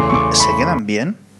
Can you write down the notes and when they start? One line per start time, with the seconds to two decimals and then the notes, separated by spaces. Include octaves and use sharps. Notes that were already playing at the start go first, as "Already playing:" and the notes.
Already playing: E2 C#3 E3 A3 C6 D6
0.10 C#6
0.14 C6 D6
0.40 B5 C#6